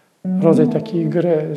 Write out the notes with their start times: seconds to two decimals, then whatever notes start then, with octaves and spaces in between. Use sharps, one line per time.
0.25 F#3
0.39 G3
0.53 B3
0.68 A3
0.82 A3